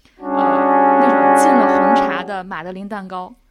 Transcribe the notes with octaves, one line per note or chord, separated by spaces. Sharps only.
G3 C#4 D4 F#4 G#4